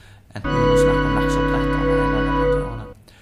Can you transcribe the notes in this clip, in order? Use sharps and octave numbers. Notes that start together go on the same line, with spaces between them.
G1 C#4 D#4 B4 B5 F#6